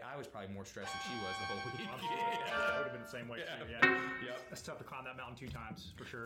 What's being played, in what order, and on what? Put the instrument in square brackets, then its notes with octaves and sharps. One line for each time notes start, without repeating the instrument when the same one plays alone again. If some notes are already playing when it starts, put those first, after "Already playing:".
[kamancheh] G5 C#6
[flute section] A#4 F5 A#5
[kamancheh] A3 D5 [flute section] E5 F6 G6
[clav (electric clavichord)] C4 F#4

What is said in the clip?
I was probably more stressed than she was the whole week. Sure, I'm sure I would have been the same way too. Yeah. Yep. That's tough to climb that mountain two times for sure.